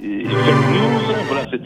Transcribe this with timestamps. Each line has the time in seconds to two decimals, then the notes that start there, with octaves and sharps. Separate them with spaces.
0.23 A#2 C#3 G4 B4 D5 C6
0.66 A4
1.07 A#5